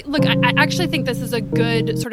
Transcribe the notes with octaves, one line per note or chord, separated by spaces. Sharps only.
C3 D#3 F#3 C#4 C5
C3 F3 G#3 D#4 A#4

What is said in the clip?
look, I, I actually think this is a good sort